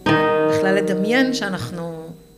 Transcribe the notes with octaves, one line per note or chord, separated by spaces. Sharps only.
D#3 D#4